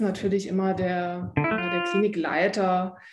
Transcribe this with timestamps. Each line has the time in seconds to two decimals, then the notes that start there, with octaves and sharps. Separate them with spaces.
1.37 D3
1.44 E4
1.51 A3
1.58 F4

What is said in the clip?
natürlich immer der, äh, der Klinikleiter